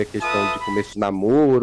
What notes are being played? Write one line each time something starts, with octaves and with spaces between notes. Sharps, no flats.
F4 A4 B4 E5 A5 D#6
B5